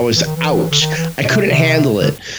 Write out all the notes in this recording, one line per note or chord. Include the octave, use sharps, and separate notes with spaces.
E3
D#3
E3
D3
D#3
E3
B2
C3
C3
D3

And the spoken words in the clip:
was out. I couldn't handle it.